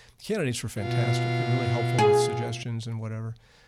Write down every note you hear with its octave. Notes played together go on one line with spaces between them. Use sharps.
B2 F4
G#4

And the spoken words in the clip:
the candidates were fantastic. They're really helpful with suggestions and whatever.